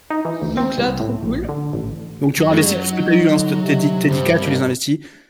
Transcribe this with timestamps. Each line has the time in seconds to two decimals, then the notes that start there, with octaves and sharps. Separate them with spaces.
0.10 D#4
0.25 E3
0.42 D2
0.57 C4
0.78 C2
1.00 A2
1.23 A#1
1.49 D3
1.73 A1
2.38 F#2 F#3
2.91 D#4
3.30 D3
3.62 C3
4.09 G2 C4
4.40 D#2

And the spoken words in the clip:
Donc là, trop cool. Donc tu investis euh, tout ce que tu as eu, hein, tes, 10K, tu les investis